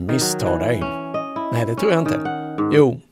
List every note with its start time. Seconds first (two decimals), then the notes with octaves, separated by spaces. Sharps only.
0.09 D#3
0.21 F#3
0.46 E3
0.81 C#4
1.14 D#5
1.36 E4
1.77 C#4
2.06 D#3
2.25 F#5
2.58 G#2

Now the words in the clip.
misstar dig. Nej, det tror jag inte. Jo,